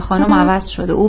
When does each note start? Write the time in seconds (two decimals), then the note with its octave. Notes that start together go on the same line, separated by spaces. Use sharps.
0.19 D4
0.24 G#3
0.29 D4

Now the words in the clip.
خانم عوض شده. او